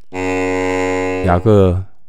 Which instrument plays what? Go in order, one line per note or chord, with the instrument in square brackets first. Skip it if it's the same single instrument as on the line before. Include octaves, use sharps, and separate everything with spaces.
[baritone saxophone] F#2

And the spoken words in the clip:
雅各